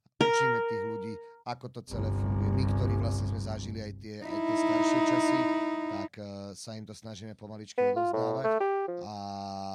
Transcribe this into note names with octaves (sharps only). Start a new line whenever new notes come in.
A#4
G1 C2
D#4 E4
B3
F4
A2
A3
G4
F3